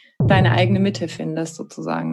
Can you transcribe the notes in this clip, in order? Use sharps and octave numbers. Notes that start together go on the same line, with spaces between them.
B2
G2
C#3
G2
A#2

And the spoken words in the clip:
deine eigene Mitte findest, sozusagen.